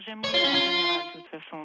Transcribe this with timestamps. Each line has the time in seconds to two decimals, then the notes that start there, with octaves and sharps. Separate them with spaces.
0.24 C#5
0.34 F4
0.44 C#4
0.54 F4